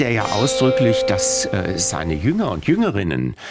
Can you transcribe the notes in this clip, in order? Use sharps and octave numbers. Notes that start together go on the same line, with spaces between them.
A#3 C4